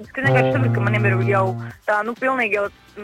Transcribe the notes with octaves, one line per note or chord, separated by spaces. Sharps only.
C3
A#2